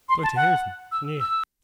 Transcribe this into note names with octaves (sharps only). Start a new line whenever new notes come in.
C6
A5
F#5
E6
E6